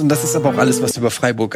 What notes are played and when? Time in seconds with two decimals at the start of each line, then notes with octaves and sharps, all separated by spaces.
0.12 B2 A#4
0.35 A#4
0.45 G3 B3
0.57 A4